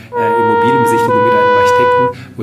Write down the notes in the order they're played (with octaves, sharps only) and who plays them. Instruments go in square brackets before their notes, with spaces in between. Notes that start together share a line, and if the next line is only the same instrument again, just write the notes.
[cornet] A#4
B4